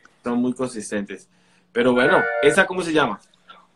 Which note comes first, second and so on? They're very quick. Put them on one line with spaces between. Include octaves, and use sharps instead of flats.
F5 F#5 A#4 D5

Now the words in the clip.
son muy consistentes. Pero bueno, ¿esa cómo se llama?